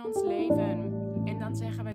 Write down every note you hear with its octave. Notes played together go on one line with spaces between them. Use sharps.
A4
G4
F4
E4
A1 D4
G3
A1
A2